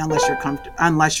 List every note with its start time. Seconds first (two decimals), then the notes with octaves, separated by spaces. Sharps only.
0.10 A#4
0.17 B4
0.23 G5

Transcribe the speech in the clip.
unless you're comfortable unless